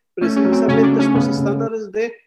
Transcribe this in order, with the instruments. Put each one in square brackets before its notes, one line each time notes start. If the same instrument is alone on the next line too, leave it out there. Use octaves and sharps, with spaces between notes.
[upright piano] A3 [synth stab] C#4
[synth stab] C#4
[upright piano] F#3
[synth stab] C4
[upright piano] C#3 [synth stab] C#4
[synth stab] D4
[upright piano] A3
[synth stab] C#4
[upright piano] C#3 [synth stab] B3
[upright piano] C#3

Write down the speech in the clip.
precisamente estos estándares de